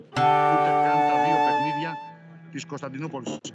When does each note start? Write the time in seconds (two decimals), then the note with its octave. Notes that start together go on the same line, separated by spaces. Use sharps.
0.16 D3 G4 F#5
0.87 A5